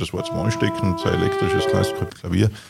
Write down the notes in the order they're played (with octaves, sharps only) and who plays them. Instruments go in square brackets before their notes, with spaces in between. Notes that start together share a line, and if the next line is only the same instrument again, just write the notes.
[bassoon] E4
[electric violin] G4
[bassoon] A2